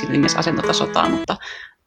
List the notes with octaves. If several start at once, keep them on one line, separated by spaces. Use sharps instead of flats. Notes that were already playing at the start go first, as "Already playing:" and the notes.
Already playing: A3 G#6
E3
G#3
E4